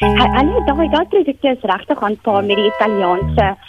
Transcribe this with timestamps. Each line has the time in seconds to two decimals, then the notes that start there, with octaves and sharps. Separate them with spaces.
0.02 C2 G#3 G5 G#5 B5
2.29 G#2 B3 G5
2.50 C5 E5 B5
3.21 D#2